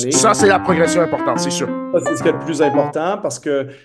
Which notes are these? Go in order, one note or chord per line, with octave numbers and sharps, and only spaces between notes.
C3
G2
F2
D#4
E4
F3
C4
D5
C#2
G#5
D3